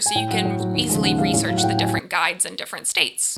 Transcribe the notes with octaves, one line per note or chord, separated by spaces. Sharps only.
G#5
A2 G5
F#3 F#5
A2
F#3
D#2
C#3 F3 G#3
D#2 F#5
C#3 F3 G#3 F5
A2
F#3 F5
F#5
A2 G5
F#3 G#5